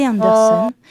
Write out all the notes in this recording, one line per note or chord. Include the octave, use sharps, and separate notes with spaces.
A3